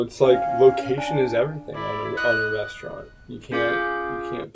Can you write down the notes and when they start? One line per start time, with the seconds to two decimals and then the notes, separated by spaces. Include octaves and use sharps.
0.24 C#4 F5
0.98 D4 G#5
1.74 E4 D5
2.17 D#5 F#6
3.52 C#4 F4 G#4 F5 D6 G6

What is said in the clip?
it's like location is everything on a on a restaurant. You can't you can't